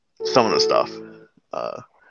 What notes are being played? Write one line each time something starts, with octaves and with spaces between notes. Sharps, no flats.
A2 E3 A3 F#4 A4